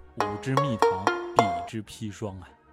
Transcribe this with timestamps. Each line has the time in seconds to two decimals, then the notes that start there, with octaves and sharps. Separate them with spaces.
0.20 G#3
0.57 C#5
0.82 A#4
1.07 F4
1.39 F5